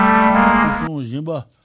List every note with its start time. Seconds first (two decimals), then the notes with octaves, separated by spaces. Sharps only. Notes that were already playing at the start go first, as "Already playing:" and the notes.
Already playing: G3 A3
0.34 G#3 A#3